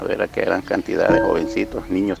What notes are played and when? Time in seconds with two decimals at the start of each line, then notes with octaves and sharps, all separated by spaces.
1.09 F#1 E4 C#5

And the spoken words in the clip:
ver que eran cantidad de jovencitos, niños